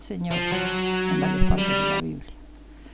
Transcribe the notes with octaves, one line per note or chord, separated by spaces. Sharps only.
F3
F#3
G3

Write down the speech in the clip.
Señor en varias partes de la Biblia.